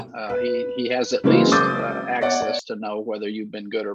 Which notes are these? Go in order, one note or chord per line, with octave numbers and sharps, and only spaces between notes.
B4
C#3 E3 F#3 G#3 A#3 C4
D6 D#6 G6 A6
C#5 D5 F#5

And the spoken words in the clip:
Uh, he he has at least uh, access to know whether you've been good or